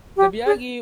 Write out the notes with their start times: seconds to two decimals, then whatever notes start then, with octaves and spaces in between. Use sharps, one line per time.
0.17 G4
0.46 G#4